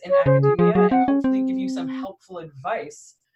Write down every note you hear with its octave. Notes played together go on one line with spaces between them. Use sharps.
C#5
C#3 C5
G#4
F3 G#4
F#3 G#4
C4 F#5
C#4
C4